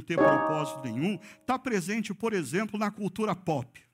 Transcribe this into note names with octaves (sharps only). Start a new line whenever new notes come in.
D#4 G4 C#5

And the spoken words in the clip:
ter propósito nenhum está presente, por exemplo, na cultura pop.